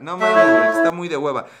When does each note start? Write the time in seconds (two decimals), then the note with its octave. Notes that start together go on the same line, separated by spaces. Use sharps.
0.20 A3 E5
0.35 E4 C#5
0.51 A3
0.67 E4